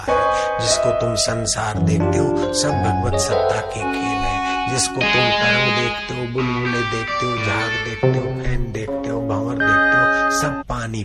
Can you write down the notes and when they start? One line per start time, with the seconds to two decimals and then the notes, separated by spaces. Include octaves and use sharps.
0.08 B4 C5 D#5 G#5 C#6
0.67 D#5 E5
1.75 F#2 E3
2.00 D4 F4 G4
2.43 C5
2.69 F#2 F#5 G#5
3.12 G#4 C#5 D#5
3.31 A4 B4 C5 E5 F#5 G5
3.81 C#4 F#4 G#5
5.01 G#4 D#5
6.39 B2
6.66 G4
7.08 D5
7.38 A2
7.60 A4
8.03 C3
8.87 C#3
9.60 G#4 D#5 G6
10.40 A5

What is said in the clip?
है। जिसको तुम संसार देखते हो, सब भगवत सत्ता के खेल है। जिसको तुम तरंग देखते हो, बुलबुले देखते हो, झाग देखते हो, फ़ैन देखते हो, भंवर देखते हो, सब पानी